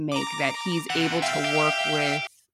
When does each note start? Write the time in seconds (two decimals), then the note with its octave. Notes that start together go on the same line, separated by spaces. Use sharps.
0.12 A#5 D6
0.90 C3 E3 F#5
1.22 E5 F5 G5
1.45 G4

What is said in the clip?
make that he's able to work with